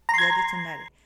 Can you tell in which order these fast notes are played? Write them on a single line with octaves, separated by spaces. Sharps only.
A#5 C6 G#6